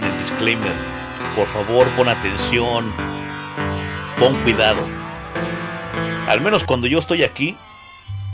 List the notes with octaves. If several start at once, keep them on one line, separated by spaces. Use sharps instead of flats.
E2 B2 D4
C4
E2 B2 C4
E2 B2
E2 B2
G2 D3 B3
G2 D3
G2 D3
G2 D3
A3
G3
A2 E3
A2 E3 F3
A2 E3